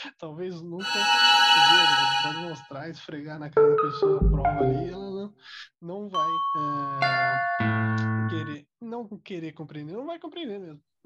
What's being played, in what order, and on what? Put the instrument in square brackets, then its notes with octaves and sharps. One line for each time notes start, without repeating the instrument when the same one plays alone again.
[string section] G#5 A#5 E6 F#6
[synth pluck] A4
D#6
G4
G#1
F5
C3
[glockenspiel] C#6
[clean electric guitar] F5 [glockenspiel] F#6 A6
[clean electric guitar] A2